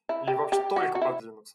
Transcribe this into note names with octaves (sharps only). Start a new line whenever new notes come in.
E4
G4
G4
F#4
F#4
E4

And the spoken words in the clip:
и вообще только под Linux.